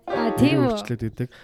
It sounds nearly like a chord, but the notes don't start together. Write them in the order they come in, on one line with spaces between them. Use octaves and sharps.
F4 G4 C#5 D#4 A4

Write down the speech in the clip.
А тийм үү? өөрчлөөд идэг.